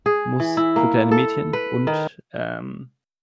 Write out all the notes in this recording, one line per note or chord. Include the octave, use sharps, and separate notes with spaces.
G#4
E3
E4
A#3
A4
B4
D#3